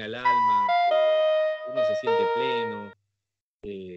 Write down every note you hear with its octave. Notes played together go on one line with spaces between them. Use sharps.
B5
F5
D#5
D#5
A#4